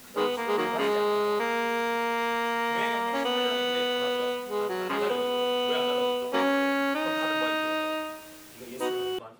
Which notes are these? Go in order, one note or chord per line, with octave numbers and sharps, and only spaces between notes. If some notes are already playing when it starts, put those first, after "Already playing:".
D#3 G#3 B3
A#3
G#3
D#3 F#3 A#3
C#3 F3 G#3
A#3
C#4
B3
G#3
F#3
C#3 F3 G#3
B3
F#3 A#3 C#4
D#4
B3 D#4 F#4